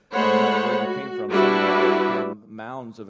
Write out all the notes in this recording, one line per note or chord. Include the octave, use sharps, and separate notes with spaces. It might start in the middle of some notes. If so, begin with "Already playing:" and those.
G#3 A3 C5 C#5 F#5 B5
F#4
G3 D4 E4 F#4 B4 E5